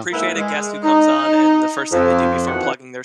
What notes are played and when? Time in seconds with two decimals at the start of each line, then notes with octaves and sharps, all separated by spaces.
0.12 G#2 A#3 E4 B4 E5
0.34 G#3
0.83 D#4
1.91 F2
2.48 B2 D#3 E3 F#5